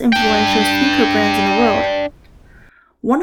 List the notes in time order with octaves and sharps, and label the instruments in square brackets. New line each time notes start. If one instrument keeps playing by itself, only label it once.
[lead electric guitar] D4 G5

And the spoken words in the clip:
influential sneaker brands in the world. One